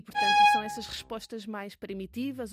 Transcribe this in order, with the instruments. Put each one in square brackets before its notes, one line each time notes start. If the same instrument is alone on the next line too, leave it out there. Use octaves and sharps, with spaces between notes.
[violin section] G#5